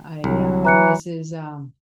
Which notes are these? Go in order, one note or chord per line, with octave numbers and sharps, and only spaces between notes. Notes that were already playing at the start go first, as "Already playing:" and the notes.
C2 F#3
E3 A#5 F#6 C#7